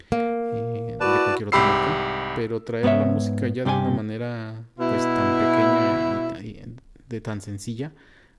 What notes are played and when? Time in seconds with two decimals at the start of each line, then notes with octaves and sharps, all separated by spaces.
0.12 A#3
1.00 E4 F#4 B4 D5 A5
1.52 C2 G#2 G4 B5 E6 C7
2.83 G#2 B3 B4 C#5 E5
3.65 G2 C3 G4 A#4 G#5
4.79 B2 E4